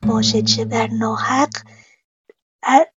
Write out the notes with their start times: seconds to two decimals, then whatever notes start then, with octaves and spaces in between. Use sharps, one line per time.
0.03 A2 G#3